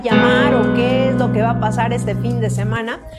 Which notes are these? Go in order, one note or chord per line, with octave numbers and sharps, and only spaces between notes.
B1 B2 G#3 B3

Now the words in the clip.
llamar o qué es lo que va a pasar este fin de semana,